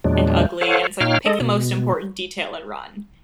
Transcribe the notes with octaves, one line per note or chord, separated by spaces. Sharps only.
E2 A#2 F#3 G#3 D4
A4 C5 C#5 F5 F#5
A#2 D#4 C#5 F5 G5 F6
G#3 A4 D#5
B2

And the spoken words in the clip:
and ugly and it's like pick the most important detail and run.